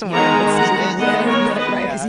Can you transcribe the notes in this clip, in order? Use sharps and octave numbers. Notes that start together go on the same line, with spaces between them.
D#3 G#3 B3 F#5 A#5
F#5 A#5
D#3 G#3 B3 D#5 F#5
A#4 C#5
B4 D#5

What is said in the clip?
you wearing it it's- on You're stage, wearing the right because Yeah.